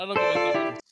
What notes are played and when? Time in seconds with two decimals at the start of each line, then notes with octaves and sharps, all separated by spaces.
0.16 A4 C5 D5
0.35 F4 A4
0.54 E4 G4